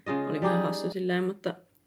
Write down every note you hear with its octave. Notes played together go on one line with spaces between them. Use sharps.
C#3 G#3 F4 D#5
G3 D#4 G4 G#4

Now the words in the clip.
oli vähän hassu silleen, mutta